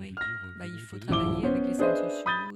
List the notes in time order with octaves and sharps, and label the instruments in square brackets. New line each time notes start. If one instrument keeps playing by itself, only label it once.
[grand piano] F6 A#6
D#1 F3 E4 D6 G7
B3 C#4 C5
D4 G#4 B4 C5 D#5 E5
B5 D#6 G6 A6 G7